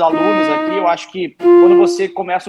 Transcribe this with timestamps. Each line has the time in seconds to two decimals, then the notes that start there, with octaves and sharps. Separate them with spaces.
0.12 D#4
1.42 F4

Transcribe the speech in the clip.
alunos aqui. Eu acho que quando você começa